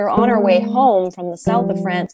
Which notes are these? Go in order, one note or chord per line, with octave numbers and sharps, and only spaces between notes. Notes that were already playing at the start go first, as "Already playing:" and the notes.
G#3 A#3
F3 G3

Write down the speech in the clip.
were on our way home from the south of France,